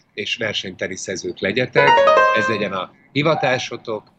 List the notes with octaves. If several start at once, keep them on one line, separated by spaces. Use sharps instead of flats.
B4
A#5
C#5
D#5
C5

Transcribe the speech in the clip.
és versenyteriszezők legyetek, ez legyen a hivatásotok,